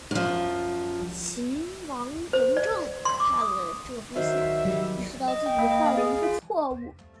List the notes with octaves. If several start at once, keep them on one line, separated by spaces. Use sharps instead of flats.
F#2 F3
C5
D5
C6
D6
D#6
D#3 F#3 C5 E5
F#3 G3
D#5
G5
A#3
D#5
F5
G#4
F4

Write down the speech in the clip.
秦王嬴政看了这封信，意识到自己犯了一个错误，